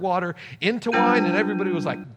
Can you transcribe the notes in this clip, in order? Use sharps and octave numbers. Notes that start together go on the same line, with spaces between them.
F#3 G3 D4 F4 G6 D#7